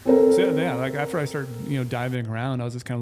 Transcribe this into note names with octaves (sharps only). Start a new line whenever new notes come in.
C4 A4 A#4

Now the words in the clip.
So yeah, like after I started, you know, diving around, I was just kind of